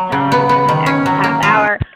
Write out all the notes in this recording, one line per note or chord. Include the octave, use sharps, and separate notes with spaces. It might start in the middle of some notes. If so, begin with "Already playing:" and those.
Already playing: F#3
C#3
B3
B3
D#3
C#4
F#3
A#3
F4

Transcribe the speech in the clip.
tone for the next half hour.